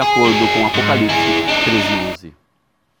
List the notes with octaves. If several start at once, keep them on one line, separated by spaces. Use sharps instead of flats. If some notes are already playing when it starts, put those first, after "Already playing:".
G#4
F#3 G#4
G#2
E4 G#4
D4 D#4